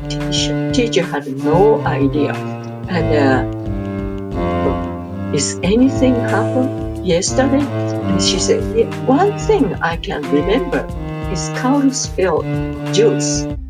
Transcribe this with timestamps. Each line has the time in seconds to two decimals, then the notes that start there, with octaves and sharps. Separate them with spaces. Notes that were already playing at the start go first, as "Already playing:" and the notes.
Already playing: D3
1.40 D3
1.77 C3
2.14 A#2
2.87 A2
3.60 G2
4.34 F2
5.07 G2
5.80 A2
7.27 A#2
7.64 A2
8.00 G2
8.36 G2
8.74 D#3
10.21 F3
10.94 D#3
12.41 D3
12.76 D3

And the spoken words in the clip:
teacher, teacher had no idea. And uh, is anything happened yesterday? And she said, yeah, one thing I can remember is Carl spilled juice